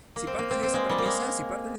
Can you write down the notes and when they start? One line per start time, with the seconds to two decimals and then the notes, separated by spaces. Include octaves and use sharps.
0.16 A#3
0.27 C4
0.39 A#3
0.51 C4
0.63 C4
0.74 G#3
0.89 G3
0.98 A#3
1.05 G#3